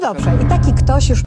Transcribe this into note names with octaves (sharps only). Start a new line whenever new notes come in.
E1 C#2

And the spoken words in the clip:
dobrze, i taki no. ktoś już